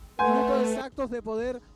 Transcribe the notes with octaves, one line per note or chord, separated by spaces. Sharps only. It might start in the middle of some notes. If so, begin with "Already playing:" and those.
A3 B4 F#5 G#5 C6 G6